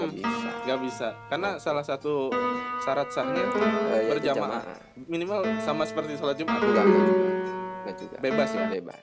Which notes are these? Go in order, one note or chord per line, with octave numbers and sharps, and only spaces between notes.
A#3
B3
C4
B3
G#3
A3
A3
A#3
G#3
G3
F#3
F#3
A3
A3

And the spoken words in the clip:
Mm-mm. bisa. Nggak bisa. Karena salah satu syarat sahnya yaitu berjamaah. Minimal sama seperti sholat Jumat. Enggak enggak juga. Enggak juga. Bebas ya. Bebas.